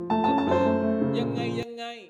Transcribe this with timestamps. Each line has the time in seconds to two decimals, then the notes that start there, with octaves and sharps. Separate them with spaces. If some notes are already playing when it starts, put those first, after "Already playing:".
Already playing: F3
0.10 A3 A5
0.24 C#4 A5
0.38 A5
0.47 F#2 C5
0.65 A3
0.83 A3
1.01 C#3
1.19 A#2
1.37 F3